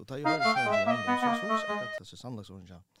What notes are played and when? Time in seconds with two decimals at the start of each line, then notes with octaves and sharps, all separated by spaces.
0.25 D#4 F5
0.40 F5
0.45 A3
0.55 G5
0.66 G#3
0.71 E5
0.86 A#3 E5
0.91 D#5
1.07 B3
1.22 B3
1.28 A#3
1.49 A3
1.69 G#3